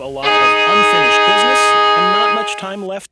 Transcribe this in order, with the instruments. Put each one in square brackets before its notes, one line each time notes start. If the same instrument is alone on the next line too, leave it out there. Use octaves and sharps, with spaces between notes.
[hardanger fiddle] D#4 G#4